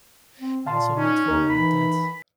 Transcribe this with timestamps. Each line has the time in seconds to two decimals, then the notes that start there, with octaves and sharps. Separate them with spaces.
0.40 C4
0.66 A#2 F5 A5 C6
0.97 C#4 D#4
1.28 D#2 D#4 A#4
1.50 E3 B5